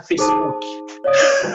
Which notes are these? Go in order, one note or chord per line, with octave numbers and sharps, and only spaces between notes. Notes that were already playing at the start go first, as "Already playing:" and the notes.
D#4 G#4 A4 C5 A5 D6
C#5 D5 F5 D#6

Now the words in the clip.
do Facebook?